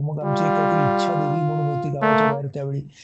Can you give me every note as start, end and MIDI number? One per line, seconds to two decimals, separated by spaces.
0.24 1.35 55
0.24 1.96 65
2.02 2.29 57
2.02 2.35 58